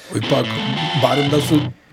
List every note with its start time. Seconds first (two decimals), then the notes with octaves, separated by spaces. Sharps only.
0.23 B3 C4 E4 F#4 G#4 A4
0.44 A2
0.57 G#3 A#3 A4
0.76 F4 F#4 F5 G5 A5
1.11 F5 F#5
1.25 F#2 B2 F3